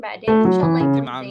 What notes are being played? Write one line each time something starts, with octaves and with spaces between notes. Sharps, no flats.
A3
F#3
E3
C#3